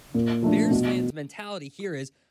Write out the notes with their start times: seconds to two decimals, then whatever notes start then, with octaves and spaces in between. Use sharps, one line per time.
0.15 A#2
0.43 F3 A3 D4
0.71 B2